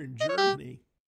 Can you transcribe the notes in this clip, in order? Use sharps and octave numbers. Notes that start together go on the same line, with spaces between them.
D#5
C#5
G4